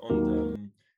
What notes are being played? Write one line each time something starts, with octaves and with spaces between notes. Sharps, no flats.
D#2 D#3 F#3 A#3